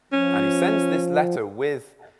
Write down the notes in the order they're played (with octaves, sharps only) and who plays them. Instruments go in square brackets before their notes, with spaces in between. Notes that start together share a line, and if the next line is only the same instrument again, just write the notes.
[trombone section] F3 [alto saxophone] C#4